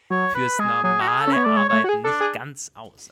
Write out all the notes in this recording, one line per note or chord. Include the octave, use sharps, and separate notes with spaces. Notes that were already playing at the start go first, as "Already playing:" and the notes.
F#3 C#5
B4
G#3 G#4
F#3 G#4
F#4
G#4
A4
C#4
B3 C#5
A3 D5
G#3 C#5
A3 C#5
F#4
G#4
D4 A4
G#4